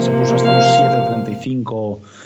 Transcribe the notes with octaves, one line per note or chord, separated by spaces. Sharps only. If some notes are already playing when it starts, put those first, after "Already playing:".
Already playing: C3 F3 A#3
F5